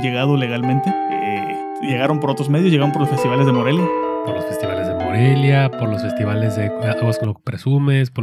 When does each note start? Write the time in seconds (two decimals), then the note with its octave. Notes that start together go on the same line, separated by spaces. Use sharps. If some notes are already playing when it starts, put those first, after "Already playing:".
Already playing: F#4 F#5
0.14 A3
0.39 A4
0.63 G4 G5
0.87 D#4 G4 G5
1.11 G4 G5
1.36 D#4 G4 G5
1.60 G4
1.85 D#4
2.08 A4
2.33 F#4
2.57 D#4
2.81 B3 G4 G5
3.06 A4
3.18 B4 B5
3.30 F#4
3.47 D#6
3.54 A4 C5 C6
3.78 D#4 B4 B5
4.03 A4 E5
4.27 D#4 D#5
4.51 A4
4.63 E5
4.76 D#4
5.00 B3 F#4 F#5
5.24 A4
5.48 F#4
5.73 B3 E5
5.97 B3
6.09 D#5
6.22 A4
6.46 B3 E5
6.70 A4
6.82 D#5
6.94 E4